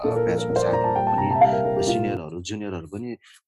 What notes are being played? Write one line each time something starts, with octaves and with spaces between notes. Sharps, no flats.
A#2 A4
A#4
F3
A#4
A#2 A#4
C5
D5
A#2 A#5
A5
G3 G5
A5
C3 A#5
E5 A5
G3 F5
A#4
G3 A#4
G4
A#2 F4